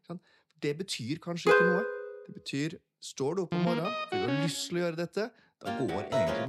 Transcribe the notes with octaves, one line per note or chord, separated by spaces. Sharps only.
G#4 B4 C5
F3
A#3
D#5
F#4
C#4
A#3 F4 G4 F5
D2 F#4 G4
D#2 C#3 B4 E5 A#5
E3 F3 G#3 A#3 C#4 F4